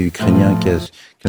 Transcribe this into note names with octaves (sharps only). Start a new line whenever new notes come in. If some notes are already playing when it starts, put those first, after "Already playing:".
A2 F3